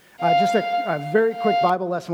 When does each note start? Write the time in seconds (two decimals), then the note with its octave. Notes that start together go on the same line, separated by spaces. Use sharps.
0.22 F5
1.36 F5